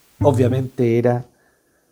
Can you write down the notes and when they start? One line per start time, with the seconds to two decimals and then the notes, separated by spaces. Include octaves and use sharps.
0.21 G#2 D4
0.50 C4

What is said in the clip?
obviamente era